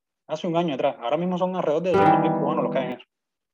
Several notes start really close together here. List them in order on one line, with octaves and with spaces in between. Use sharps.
G3 B3 D#3 E3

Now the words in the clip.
Hace un año atrás. Ahora mismo son alrededor de 200 mil cubanos los que hay en eso.